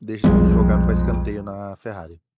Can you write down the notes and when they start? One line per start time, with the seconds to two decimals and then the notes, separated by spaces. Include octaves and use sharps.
0.24 B1 F2 G3 G#3 B3